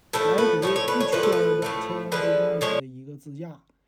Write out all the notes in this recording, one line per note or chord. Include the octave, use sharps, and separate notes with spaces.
A2 F3 A3 A4
B4
A2 F3 A3 C#5
C#5
B4
C#5
A2 F3 A3 B4
A4
B4
A2 F3 A3
D3 F3 G#3 B4
D3 F3 G#3 C#5